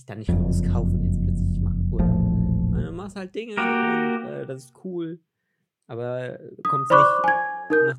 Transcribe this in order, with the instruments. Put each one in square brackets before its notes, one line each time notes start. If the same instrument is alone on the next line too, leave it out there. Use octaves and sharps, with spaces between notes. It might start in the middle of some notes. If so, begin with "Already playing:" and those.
[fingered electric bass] F#1 F2
E1 A#1 A2 F3
[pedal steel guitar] A#3 F#4 G4 A#4
[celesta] D#6
C5 D5 B5 C#6 D6 F#6
G#5 G#6
D#4 A#4 G6